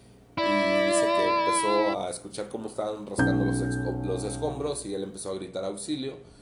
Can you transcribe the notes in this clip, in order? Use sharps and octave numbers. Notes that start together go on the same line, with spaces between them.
E4 D5
B1 C#4 G6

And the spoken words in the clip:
Y dice que empezó a escuchar cómo estaban rascando los, los escombros y él empezó a gritar auxilio.